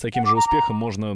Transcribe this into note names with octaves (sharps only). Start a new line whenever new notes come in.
F#5
D6
A#5
A#5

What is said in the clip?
таким же успехом можно,